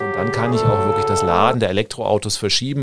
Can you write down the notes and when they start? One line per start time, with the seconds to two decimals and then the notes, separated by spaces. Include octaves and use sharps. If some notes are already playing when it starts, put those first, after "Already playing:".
Already playing: F#3 G4
0.12 C#3
0.32 D2
0.45 G#4
0.50 A3 A4
0.70 F#3
0.89 C#3
1.08 D2
1.27 A3